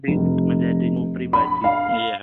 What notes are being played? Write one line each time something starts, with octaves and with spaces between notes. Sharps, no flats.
F1
B5
F5